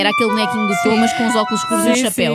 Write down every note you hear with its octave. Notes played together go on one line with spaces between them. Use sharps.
D6
B4
F#5
D6
F5
F#5
B5
E6
E4